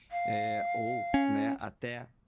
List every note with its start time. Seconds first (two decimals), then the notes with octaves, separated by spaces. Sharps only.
0.12 F5
1.14 C#4